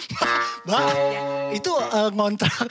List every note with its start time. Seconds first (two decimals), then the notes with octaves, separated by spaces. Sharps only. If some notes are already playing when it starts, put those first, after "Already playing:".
0.21 A#2
0.77 C#3
1.79 A#2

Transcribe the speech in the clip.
Mbak, Ya. itu eh, ngontrak